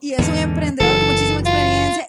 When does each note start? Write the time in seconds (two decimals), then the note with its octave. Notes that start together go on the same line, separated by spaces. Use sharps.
0.18 E2 G#2 D3
0.80 F#1 E3 A4
1.46 F4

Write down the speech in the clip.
Y es un emprendedor con muchísima experiencia